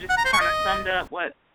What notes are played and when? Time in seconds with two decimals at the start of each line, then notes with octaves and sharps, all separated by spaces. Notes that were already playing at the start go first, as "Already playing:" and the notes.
0.09 F#5
0.17 A#5
0.25 C5
0.33 C#6
0.41 D#5